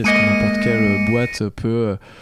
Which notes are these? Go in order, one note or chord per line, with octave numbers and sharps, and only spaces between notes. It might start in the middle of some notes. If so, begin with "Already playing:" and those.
G#3 A#3 D#5 A#6 C#7 D#7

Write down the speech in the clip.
Est-ce que n'importe quelle boîte peut